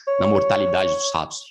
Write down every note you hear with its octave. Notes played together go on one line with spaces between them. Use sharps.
C#5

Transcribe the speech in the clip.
na mortalidade dos ratos.